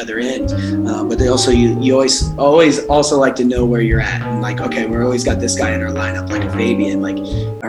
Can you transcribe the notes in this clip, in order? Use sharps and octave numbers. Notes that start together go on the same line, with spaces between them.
B3
C4
C#4
G#2
G2 D4
D#4
F4
F#4
A2 G4
F#4
G4
A#2 G#4
A4
G#4
G#4
D#3 G#4
G#4
A4
A4
D3 G#4
G#4
C3
C3
B2
A#2
B2
A#2 G4
G#4
G4
A#2 G#4
G4
F#2 C#4
F2 C#4
F#2
G#2
G2
F#2
G2
C#4
D4
G#4
G#4
A2 A4
G#4